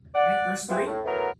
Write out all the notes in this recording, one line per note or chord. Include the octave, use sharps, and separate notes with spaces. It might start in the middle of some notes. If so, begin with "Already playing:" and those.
D5 F#5
B3 E4 F4 G4 G#4 C5
A2
E3 F#3 A3 B3 A#4